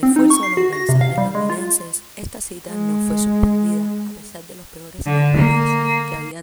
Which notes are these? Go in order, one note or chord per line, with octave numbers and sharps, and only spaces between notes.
C4
D#4
C#6
C7
F#4
A#6
C3
F5
G3
G#3
F4
G#3
D3
A#3